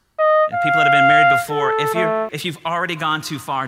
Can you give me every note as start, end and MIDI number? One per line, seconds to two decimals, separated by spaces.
0.19 0.45 75
0.55 1.43 77
1.50 1.95 69
1.95 2.25 57